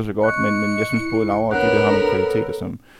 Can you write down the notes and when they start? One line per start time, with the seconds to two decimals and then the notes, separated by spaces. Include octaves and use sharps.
0.23 D#5 C#6 F#6 C#7
0.98 E4
1.51 B3 D4 A#4 C#5 F#5 F#6
1.92 A4